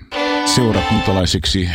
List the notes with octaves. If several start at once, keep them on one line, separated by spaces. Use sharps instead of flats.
B3 D4
C4 A4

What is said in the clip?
seurakuntalaisiksi